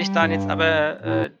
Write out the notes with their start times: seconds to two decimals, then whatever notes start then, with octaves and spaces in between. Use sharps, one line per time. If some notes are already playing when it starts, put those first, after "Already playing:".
Already playing: G3
0.22 A2
0.28 G2
1.03 A2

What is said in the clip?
ich dann jetzt aber äh,